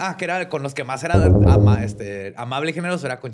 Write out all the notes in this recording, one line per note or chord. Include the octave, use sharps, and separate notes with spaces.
G2
F#2
G#2
F2
G#2